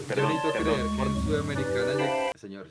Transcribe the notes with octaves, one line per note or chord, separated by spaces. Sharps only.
C#5 D5 A5 C6
D2 G#3 C#6
F2 G#2 F#3
C#4 D#4 G4 B4 D5
C5 E5 F5 G5 A5 B5